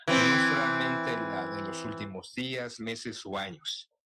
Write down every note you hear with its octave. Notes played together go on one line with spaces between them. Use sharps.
E3 C4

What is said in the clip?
no solamente la de los últimos días, meses o años,